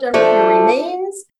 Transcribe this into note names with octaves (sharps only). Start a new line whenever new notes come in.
F3 A3 D4